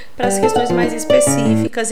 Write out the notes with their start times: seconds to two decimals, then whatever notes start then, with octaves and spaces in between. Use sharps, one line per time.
0.23 G3
0.43 A4
0.56 F#5
0.70 F3
0.83 D#4
1.10 D5
1.27 C#3
1.45 A2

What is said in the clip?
para as questões mais específicas